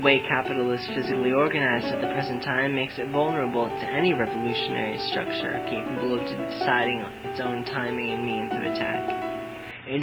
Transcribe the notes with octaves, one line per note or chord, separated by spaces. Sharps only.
G2 D3 G3 A4 A5
F#4 F#5
A3 A4
F#4
G3 G4
F#2 E3 G3 A3 A4
C#4 C#5
D4 D5
F#4 F#5
G4 G5
G4 G5
F#4 F#5
F#4 F#5
C#2 C#3 E3 G4 G5
A4 A5
G4 G5
G4 G5
F#4 F#5
F#4 F#5
G4 G5
G4 G5
A4 A5
G4 G5
G4 G5
A4 A5
G4 G5
G2 E3 G3 F#4 F#5
E4 E5
D4 D5
F#4 F#5
E4 E5
D4 D5
C#4 C#5
B3 B4
C#4 C#5
E4 E5
F#4 F#5
E2 B2 A3 G4 G5
G4 G5
F#4 F#5
G4 G5
A4 A5
G4 G5
G4 G5
A2 G3 B3 F#4 F#5
E4 E5
E4 E5
F#4 F#5
F#4 F#5
E4 E5